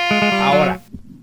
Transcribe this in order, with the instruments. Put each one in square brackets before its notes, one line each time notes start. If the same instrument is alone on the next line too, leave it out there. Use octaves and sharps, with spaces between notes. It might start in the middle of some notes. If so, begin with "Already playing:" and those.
Already playing: [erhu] F4
[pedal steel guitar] G#3
G#3
G3
F#3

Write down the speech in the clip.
Ahora,